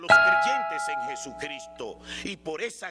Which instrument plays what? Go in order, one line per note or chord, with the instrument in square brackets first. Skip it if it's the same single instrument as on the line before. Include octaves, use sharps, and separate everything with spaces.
[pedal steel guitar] E5 G#5 F6